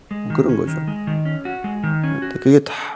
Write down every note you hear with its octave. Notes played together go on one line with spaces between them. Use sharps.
G#3
D#3
C#4
D#3
G#3
D#3
C#4
F#4
G#3
D#3
C#4
F#4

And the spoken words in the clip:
뭐 그런 거죠. 그게 다